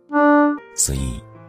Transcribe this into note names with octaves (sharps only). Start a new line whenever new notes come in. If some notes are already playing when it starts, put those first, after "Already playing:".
D4